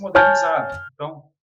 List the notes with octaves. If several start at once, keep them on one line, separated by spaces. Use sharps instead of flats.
C#5 G#5 A5 F6 G6